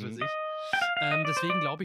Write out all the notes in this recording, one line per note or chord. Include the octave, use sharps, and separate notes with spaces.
D#5
G5
F5
F5
D#5
D5
C5
D5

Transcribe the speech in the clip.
für sich. Ähm, deswegen glaube